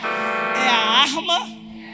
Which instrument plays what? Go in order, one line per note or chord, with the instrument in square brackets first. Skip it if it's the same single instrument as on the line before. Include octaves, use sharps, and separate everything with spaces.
[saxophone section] B2 G3 A3 A#3